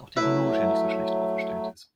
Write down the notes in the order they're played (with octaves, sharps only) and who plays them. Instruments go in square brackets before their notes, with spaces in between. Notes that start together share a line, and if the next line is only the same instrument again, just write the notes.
[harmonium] F#3 A3 [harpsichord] E4 B4